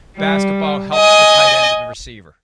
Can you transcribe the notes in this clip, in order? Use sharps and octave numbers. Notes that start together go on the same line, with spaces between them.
G3
D#5 G#5